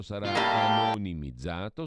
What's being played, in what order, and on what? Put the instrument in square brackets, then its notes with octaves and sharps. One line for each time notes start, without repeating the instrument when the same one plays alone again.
[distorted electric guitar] F4
[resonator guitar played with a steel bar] A2 G3 A#3 [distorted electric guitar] G4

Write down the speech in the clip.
sarà anonimizzato,